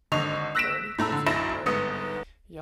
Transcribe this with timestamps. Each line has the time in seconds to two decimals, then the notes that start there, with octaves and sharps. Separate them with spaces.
0.12 G#1 D3 D#5 C#6 F7
0.55 E6 F#6 A#6 B6 D7 E7
0.98 A2 A3 A#5 E6
1.12 D3
1.26 B1 F#2 E4 B5 A#6 E7
1.66 G1 G#2 B3 D#6 C#7